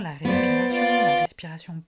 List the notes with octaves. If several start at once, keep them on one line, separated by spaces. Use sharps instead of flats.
B3 C5 D5
F4 D5